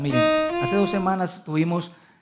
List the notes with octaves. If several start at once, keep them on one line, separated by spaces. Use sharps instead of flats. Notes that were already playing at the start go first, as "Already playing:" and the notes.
D#4
F4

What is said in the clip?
Miren, hace dos semanas tuvimos